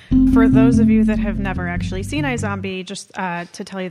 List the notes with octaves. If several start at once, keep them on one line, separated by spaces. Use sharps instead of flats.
F1 C4
F1 C4
C3 C4
F2 A3
F1
F1
C3
F2
G1
G1
D3
G2